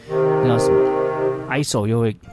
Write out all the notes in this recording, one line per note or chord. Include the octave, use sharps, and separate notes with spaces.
C3 D#3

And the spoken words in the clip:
那叫什么？ISO 又会